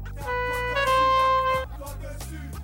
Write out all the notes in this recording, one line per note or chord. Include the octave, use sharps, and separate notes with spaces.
B4
C#5
C5
C5